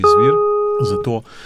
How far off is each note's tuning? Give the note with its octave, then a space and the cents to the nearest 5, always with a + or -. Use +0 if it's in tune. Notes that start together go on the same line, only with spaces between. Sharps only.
G#4 +0 D#6 +0